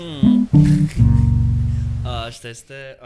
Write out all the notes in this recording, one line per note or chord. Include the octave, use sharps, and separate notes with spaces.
G#3 A3 B3
D3 D#3 F#3 D4
F#1 C#2 A#2